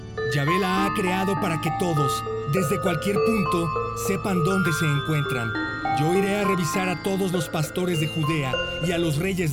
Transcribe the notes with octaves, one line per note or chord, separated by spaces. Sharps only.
A4 A6
A#6
C6 C7
D6
D#4 D#6
A5
D4
G5
A4 D#6
A4
C5
C5
A4 D6
C6
A#4
A#4
A4 D#6
F6
C6 G6
G6
G4 G6
G4
D#4 A#6
G5
G4
C6
D4 C7
D4
C5
C5
A#4 F7
C6
C5 F7
C5